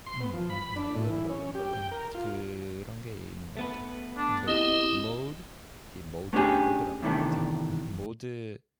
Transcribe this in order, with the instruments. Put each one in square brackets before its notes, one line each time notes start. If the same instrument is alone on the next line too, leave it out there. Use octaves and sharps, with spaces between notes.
[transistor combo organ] C6
B3
F3
B5
D4
A2
E3
C#4
G4
G5
A#4
F4
[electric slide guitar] A3 B3 B4
[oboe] D4
[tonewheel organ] C4 E4 G4 [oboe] D#5
[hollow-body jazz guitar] A3 B3 C#4 D4 G4 G#4
E2 A2 C3 D#3 A3 D4